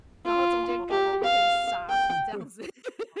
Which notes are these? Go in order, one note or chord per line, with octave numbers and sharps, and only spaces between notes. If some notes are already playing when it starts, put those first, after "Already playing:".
F4
G4
F5
G5